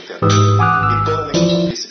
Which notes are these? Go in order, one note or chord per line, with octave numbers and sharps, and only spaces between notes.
G#2 E3 G4 B4 D#6 E6
F#5 G#5 D6 D#6 F6 F#6
G#1 E6
E3 F3 E4 F4 D5